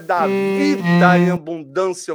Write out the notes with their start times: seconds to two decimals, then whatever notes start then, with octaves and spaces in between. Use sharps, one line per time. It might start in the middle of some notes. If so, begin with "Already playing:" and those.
0.20 G3
0.84 F3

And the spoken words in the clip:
da vida em abundância